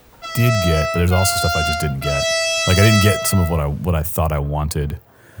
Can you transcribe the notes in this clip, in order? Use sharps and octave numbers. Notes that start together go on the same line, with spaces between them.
E5
F5
E5